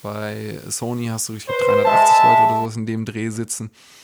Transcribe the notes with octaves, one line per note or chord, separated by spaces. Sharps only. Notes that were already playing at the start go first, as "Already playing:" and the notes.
B4 C5
G#3 E5 A5